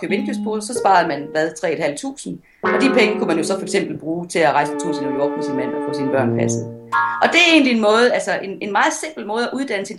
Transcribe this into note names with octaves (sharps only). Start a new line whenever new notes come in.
G#3
A#4
F#3 G#3 F#4 A4 C5
D4 A4
A#2
A#5 C6 C#6 D#6 F6 G#6